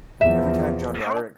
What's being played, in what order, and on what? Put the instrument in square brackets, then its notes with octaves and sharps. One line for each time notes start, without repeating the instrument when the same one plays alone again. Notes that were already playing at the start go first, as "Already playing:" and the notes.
[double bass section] E2 F3 [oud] E5